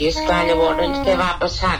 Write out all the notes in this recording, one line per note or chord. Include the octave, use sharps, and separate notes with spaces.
D#4
C#4
C4